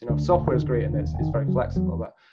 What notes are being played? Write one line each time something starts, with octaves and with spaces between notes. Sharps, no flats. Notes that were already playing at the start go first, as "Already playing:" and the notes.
D2 D3
E1
E3
D3 D#3
E1
D#2 D3
F1
D#3
C#3
F#3
F1
E2 F#3